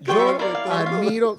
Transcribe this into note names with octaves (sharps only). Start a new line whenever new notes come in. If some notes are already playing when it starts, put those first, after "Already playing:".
F4 C#5 G5
E5
F5
E4 A#4 D5 F5
F5
F4 C#5 E5
F5